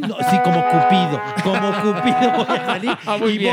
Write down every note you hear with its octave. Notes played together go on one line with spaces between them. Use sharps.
B3
G#3
G#3
G#3
B3
B3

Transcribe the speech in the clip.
No, sí, como Cupido. Como Cupido voy a salir Ah, y bien.